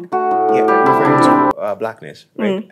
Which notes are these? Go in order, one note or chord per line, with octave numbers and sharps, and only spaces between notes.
A3 F#4
A2
A2
G3 G4
C3 E4
C3 D4
C3 C4